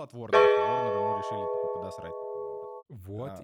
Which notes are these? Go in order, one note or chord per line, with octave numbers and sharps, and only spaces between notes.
G#4 B4 D#5 E5 A5 C#6